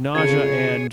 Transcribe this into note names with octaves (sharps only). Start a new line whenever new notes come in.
C#3 C4 F4 G#4 A4 C#5 G#6 C#7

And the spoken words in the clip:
nausea and